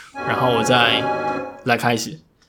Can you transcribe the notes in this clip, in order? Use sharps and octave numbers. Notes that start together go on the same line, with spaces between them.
D#2 G#2 B2 D3 C#4 G#5